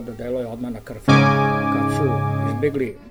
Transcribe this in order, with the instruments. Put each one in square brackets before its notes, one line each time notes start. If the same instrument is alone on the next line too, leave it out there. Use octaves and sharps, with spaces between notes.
[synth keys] G#2 C#3 C#4 D#5 G#5 D6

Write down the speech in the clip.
da deluje odmah na krfu kad su izbegli